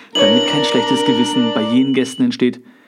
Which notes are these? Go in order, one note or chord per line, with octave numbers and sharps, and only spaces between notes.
D4 E4 A#4 B4 C#5 F#7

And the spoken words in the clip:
damit kein schlechtes Gewissen bei jenen Gästen entsteht,